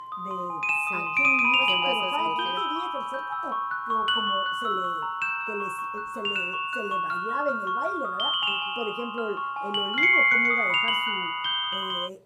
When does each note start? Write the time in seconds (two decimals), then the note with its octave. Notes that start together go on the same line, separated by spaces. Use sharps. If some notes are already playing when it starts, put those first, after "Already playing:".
Already playing: C6
0.12 D#6
0.31 C6
0.50 G#5
0.63 D#7
0.69 G#5 E7
0.87 D#6
1.07 C6
1.17 D7
1.25 D#6 D#7
1.39 D#7
1.45 B5
1.54 F7
1.63 G#5
1.68 F#7
1.82 G#5
2.00 D#6
2.19 B5
2.39 G6 G7
2.57 E6
2.76 C#6
2.96 C#6
3.14 G6
3.32 E6
3.52 C#6
3.71 F#6
3.90 C#6
4.08 F#6 F#7
4.27 C#6
4.46 F#6
4.65 E6
4.84 C#6
5.02 A#5
5.22 G6 E7
5.41 E6
5.60 C#6
5.79 C#6
5.98 F#6
6.17 C#6
6.25 F7
6.35 F#6 E7
6.53 C#6
6.73 F#6
6.91 C#6
7.10 F6
7.29 C#6
7.49 F6
7.67 C#6
7.86 F6
8.05 D#6
8.20 G7
8.24 C6
8.34 F#7
8.42 G#5 F7
8.47 E7
8.62 G#5
8.81 D#6
8.99 C6
9.18 F6
9.37 C#6
9.56 G#5
9.74 G#5 F#7
9.94 F6 C7
10.03 C#7
10.13 C#6
10.31 F#6 C#7
10.45 C#7
10.50 D#6
10.70 B5 F7
10.88 B5 F#7
11.07 F#6
11.26 D#6
11.44 G6 G7
11.64 D#6
11.73 F#7
11.83 C6
11.90 G7